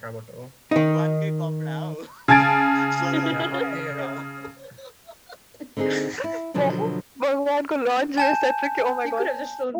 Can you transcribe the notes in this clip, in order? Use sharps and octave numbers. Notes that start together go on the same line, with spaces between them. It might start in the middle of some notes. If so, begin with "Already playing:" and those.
D#3 D#4
C#3 G#5 A5 G#6 A6 D7
D3 C4 D#4 F4 G#4
E4
B2 D3 F3 F#3 D4
G#5 A5 G6